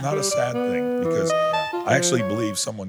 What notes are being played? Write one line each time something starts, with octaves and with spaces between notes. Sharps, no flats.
G3
D5
B3
E3
D#5
A5
F4
F3
C#5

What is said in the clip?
not a sad thing because Yeah. I actually believe someone